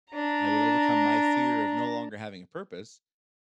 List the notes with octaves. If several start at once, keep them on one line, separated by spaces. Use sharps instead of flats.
D4 A#5